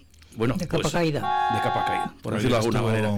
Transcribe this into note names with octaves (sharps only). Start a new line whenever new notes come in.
F#4 F5 G5 G#5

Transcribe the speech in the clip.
bueno, de capa pues, caída. De capa caída, por decirlo de alguna manera.